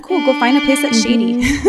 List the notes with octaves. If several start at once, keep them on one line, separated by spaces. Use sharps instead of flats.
D4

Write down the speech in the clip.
Cool. Go find a place that's shady. Mm-hmm.